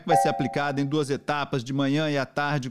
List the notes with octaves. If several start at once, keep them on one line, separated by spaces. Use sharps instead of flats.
C#5 F5 G5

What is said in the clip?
que vai ser aplicada em duas etapas, de manhã e à tarde?